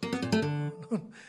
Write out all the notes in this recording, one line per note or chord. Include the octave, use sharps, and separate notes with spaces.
A#3
B3
A#2
A3
D3